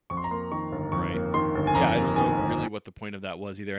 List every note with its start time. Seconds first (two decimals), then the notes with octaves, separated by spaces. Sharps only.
0.10 F2 C#6
0.17 C6
0.24 A#5
0.31 A#3 C6
0.51 D#3 C#6
0.72 G1
0.92 F2 C#6
1.13 A#3
1.34 D#3 C6
1.55 G1
1.67 G#5
1.75 F2 A#5
1.95 A#3
2.16 D#3 G#5
2.37 G1